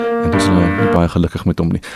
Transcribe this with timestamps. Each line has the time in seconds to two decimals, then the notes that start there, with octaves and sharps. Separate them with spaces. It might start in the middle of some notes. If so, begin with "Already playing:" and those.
Already playing: A#3
0.33 G2
0.78 A#3